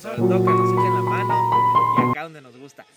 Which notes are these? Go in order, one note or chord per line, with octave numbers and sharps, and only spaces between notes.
A#2 F#3
C#6
B5
B5
A#5
B5
C6
B2 C6